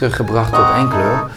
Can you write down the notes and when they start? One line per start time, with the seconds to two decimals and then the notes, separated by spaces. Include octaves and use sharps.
0.24 G#5
0.53 C4 D#5 F#5 A#5 C#6
0.92 D#4 E4 A4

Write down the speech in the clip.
teruggebracht tot één kleur.